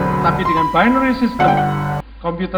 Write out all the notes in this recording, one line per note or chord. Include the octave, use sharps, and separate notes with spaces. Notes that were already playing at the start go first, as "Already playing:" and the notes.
Already playing: E1 D2 D3 F#3 C4 B5
C6
B5
G1 G2 D3 F#5
G5
F#5